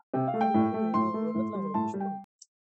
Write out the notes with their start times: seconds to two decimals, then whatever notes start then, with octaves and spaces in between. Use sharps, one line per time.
0.14 C3 G5
0.27 F5
0.34 A3
0.41 G5
0.54 A2
0.74 A3
0.94 A2 C6
1.14 A3
1.35 A2
1.54 G3
1.74 A2 A5
1.94 G3
2.00 G5